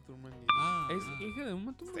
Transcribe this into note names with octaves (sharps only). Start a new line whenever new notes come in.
D6